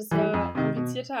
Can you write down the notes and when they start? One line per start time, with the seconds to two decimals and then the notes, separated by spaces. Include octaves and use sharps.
0.11 E3 G3
0.33 F2
0.55 C3 D#3
0.77 B2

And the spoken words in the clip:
ist ja komplizierter